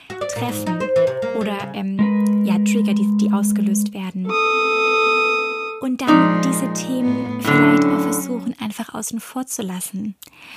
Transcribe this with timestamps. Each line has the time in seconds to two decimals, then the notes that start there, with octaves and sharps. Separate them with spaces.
0.10 F#4
0.21 D5
0.36 A#2
0.49 G#2
0.66 D#4
0.80 C5
0.96 E3
1.07 C3
1.22 A#3
1.41 G3
1.60 C#3
1.99 G#3 A#4 B4
4.26 A4 D#6
6.07 A#2 F3 G#3 D#4 D5
7.02 A2 B3
7.44 A2 D3 F#3 C#4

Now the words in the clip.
treffen? Oder ähm, ja, Trigger, die, die ausgelöst werden. Und dann diese Themen vielleicht auch versuchen, einfach außen vor zu lassen.